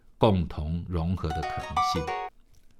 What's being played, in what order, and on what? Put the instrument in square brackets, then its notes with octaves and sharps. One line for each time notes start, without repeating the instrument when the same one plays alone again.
[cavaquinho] F#5
F#4 D#5 F5
C#5 D#5 A#5
F#5 B5 D6
B4
F#4 G#4 A#4 C#5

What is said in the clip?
共同融合的可能性。